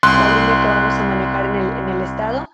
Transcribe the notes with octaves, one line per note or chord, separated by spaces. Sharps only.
C2 C6 F#6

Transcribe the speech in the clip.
la línea que vamos a manejar en el, en el Estado.